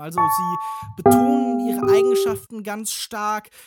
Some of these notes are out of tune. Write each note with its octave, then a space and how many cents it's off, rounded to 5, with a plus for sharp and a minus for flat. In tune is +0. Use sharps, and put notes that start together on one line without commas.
A5 -5 C#6 +20
B3 +0 G4 +40 F5 -10
G4 +0 D#6 +0